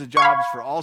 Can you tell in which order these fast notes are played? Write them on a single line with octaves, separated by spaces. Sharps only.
C#6 G#6 F5 B5